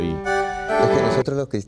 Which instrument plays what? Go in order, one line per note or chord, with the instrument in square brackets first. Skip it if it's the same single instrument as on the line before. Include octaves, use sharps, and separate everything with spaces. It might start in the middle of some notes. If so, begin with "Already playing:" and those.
Already playing: [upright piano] G3
[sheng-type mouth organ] G4 D5 F#5
[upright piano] A3 [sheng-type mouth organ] D4 A4 E5 G5
[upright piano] G3
E3
F#3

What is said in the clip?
y... Es que nosotros los,